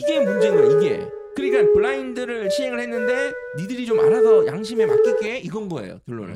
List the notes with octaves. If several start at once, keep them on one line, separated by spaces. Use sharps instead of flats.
D5
C#5
B4
A4
G#4
F#4
G#4
D5
B4
A4
A4
G#4
B4